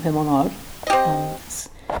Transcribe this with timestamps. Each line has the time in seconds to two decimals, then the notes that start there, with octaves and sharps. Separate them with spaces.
0.87 D#5
0.90 G4
0.93 C4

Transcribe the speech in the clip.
him or not. Um, there's,